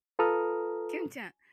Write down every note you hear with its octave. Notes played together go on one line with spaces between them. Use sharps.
F4 A4 B4 A#5 D#6 F6